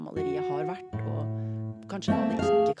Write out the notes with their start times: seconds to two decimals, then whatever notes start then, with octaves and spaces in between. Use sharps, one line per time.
0.16 F#4
0.93 A2
2.08 A3 A#3 C4 E5 A5
2.39 G#4 F5